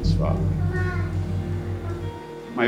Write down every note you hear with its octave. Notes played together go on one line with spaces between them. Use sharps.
G1 F#2 D#3 E3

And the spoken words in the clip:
us, Father. May